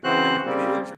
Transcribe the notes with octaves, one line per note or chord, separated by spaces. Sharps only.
C#3 E3 C4 F#4 C5 F#6
C#3 G3 A#3 C4